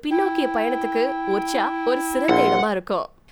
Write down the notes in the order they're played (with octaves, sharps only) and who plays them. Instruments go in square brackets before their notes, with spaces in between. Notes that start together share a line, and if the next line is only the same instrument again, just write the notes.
[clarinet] E4 [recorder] G5
[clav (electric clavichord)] A#1 [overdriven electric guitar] F#5 [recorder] C6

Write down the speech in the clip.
பின்னோக்கிய பயணத்துக்கு ஒர்ச்சா ஒரு சிறந்த இடமா இருக்கும்.